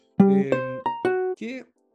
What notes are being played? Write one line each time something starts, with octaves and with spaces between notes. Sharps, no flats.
G3
C5
A#5
F#4